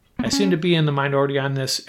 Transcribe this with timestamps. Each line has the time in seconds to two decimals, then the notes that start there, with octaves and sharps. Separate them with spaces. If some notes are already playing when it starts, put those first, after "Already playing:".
0.19 B3
0.26 A3
0.33 C#4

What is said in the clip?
I seem to be in the minority on this.